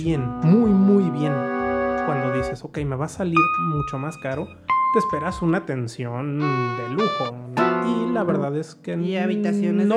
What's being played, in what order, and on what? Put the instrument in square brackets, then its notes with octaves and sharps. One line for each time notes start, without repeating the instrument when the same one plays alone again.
[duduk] B3
[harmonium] B2
G4 C#5 F#5
[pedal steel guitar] D#6
C6
[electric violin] F#4
D5
[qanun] F3 B3 F4 [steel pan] F#4 E5 A5
[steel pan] G3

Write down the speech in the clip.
bien, muy, muy bien. Cuando dices, ok, me va a salir mucho más caro, te esperas una atención de lujo, ¿no? Y la verdad es que Y habitaciones no.